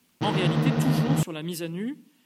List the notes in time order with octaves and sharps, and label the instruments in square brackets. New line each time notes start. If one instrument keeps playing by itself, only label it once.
[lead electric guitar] D2 D#3